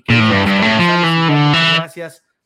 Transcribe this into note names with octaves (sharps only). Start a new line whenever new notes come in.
A#2
A2
G2
G2
A2
F3
E3
D3
E3